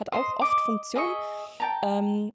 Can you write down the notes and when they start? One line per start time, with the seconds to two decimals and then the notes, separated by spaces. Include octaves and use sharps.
0.13 C5 D#5 C6
0.41 D#5 D6
0.95 G#4 D#5 E5 C#6
1.60 G5 A5 A#5